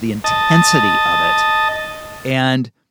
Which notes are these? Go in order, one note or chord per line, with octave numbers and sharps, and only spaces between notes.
D#5 A5